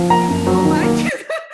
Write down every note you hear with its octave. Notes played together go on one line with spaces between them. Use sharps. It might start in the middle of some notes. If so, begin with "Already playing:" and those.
Already playing: F3
A#3 A#5
F#2
F#3
D#3
A#3